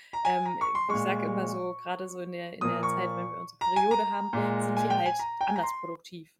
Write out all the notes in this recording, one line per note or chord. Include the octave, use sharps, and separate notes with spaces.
A#5
G#5
A#5
C#6
C6
A#2 G#3 C#6
A#2 F3 A#3 D#6
C#6
A#5
G#5
A#5
A#2 G#3
G#5
G5
G#5
A#5
G5
G#5
A#5
C6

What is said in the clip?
Ähm, ich sage immer so, gerade so in der, in der Zeit, wenn wir unsere Periode haben, sind wir halt anders produktiv.